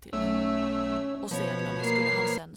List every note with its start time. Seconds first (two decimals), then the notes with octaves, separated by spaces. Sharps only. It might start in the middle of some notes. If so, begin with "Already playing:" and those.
0.13 B1 A3 C#4 E6
1.31 B2 F3 B4 C#5
1.81 A#3 C7